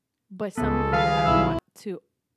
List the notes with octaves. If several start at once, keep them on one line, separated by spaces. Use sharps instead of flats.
C#2 B3 A4
D#3 G3 G#4 B4 F5
B1 E4 E6